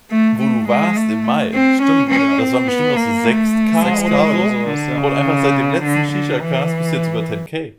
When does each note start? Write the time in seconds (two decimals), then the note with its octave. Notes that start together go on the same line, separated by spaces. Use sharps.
0.10 A3
0.39 A3
0.68 G#3
0.97 A3
1.53 C4
1.82 C#4
2.10 C#4
2.39 C4
2.68 B3
2.96 A#3
3.25 A3
3.82 G#3
4.68 D3
4.97 C#3
5.82 D3
6.12 D3
6.41 E3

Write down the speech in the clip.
wo du warst im Mai. Stimmt, ja. Das waren bestimmt noch so 6K, 6K oder, so. sowas, ja. Und einfach seit dem letzten Shisha-Cast bist du jetzt über 10K.